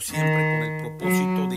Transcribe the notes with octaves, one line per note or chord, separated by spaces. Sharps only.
D#3
F#3